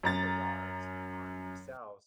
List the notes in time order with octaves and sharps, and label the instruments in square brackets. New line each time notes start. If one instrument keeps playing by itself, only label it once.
[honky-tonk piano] F#2 A#5 A6